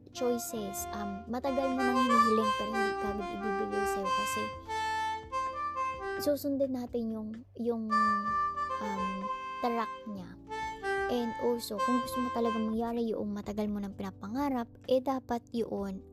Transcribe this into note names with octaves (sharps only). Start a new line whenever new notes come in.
F4
F4
F4
F4
G4
C5
D5
C5
G4
G4
F4
G4
G4
C5
A4
C5
D5
C5
G4
D5
D5
D5
C5
A4
C5
C5
A4
G4
A4
C5
C5
C5